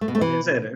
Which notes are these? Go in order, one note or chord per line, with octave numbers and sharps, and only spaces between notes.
A3
B2
A3
E3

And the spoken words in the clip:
podría ser, ¿eh?